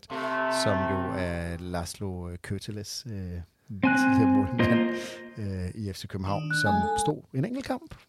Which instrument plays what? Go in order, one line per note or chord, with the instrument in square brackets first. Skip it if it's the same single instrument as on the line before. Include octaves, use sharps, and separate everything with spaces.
[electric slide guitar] C3 [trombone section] A3
[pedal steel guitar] C4 G#5 F#6
A#3 F4 C5 D#5
[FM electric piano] D#3 D4
[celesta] F#6
[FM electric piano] G#3 A3 D#5 [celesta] G#5
[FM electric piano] A4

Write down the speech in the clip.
100%, som jo er Laszlo Køteles, øh, tidligere målmand øh, i FC København, som stod en enkelt kamp.